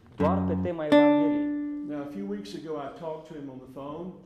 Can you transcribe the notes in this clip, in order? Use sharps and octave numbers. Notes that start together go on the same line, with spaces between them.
F#2
D4